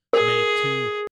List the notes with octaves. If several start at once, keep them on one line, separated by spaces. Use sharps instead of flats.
G#4 A#4